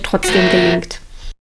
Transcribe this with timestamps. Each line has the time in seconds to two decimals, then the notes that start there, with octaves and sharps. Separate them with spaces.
0.24 F#4
0.28 C5
0.32 A#4
0.36 E5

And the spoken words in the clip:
trotzdem gelingt.